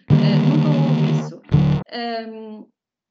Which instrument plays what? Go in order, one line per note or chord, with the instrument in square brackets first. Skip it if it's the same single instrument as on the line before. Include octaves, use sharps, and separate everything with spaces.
[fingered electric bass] D3 D#3 G3 A#3
D#1 D3 F#3